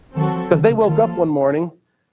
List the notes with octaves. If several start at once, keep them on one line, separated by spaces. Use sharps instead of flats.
D#3 F#3 C4 F#4 A4
F3
D#3
C#3
D#3 F#3 A#3 F4 A4
F3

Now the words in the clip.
because they woke up one morning